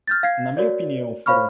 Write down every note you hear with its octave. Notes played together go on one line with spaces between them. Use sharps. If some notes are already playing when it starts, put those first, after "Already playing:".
F6 G6 A6
F5 G#6 C7
F#4 A#4 C#5 D5
C5 C#5 F5 B5 C#6 F6